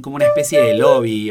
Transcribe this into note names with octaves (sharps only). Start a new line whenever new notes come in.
D5
D5
A#4
C5